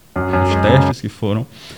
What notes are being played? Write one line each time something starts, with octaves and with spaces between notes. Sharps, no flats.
F#2
F#2
G#3
C#3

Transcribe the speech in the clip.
os testes que foram